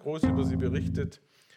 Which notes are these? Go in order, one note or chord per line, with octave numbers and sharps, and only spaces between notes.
A1 F2 C4